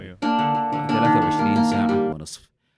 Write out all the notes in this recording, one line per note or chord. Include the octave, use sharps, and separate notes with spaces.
A#3 D4
D3
D3
D3
A#3 D4
D#3
D#3
A#3
A#3
A#3
G3